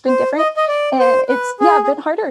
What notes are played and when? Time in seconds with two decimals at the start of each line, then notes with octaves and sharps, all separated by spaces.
0.07 C5
0.38 D#5
0.57 D#5
0.68 D5
0.99 C5
1.29 B4
1.60 G#4
1.83 G#4